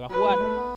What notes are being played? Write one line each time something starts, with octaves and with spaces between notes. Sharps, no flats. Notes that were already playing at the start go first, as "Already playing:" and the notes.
F#3 B4
G#3
A3
B3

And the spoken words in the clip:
va a jugar,